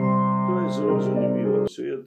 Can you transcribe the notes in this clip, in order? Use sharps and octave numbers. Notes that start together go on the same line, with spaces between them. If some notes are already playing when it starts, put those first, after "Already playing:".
Already playing: C3 G3 C4 C6
G#4
C3 D#3 G3 C4 D#4 A#4
D5
G#4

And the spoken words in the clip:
To je zelo zanimivo. Seveda,